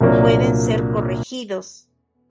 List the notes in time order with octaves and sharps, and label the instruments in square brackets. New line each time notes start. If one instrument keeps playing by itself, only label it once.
[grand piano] C2 A#2 F#3 A#3 D4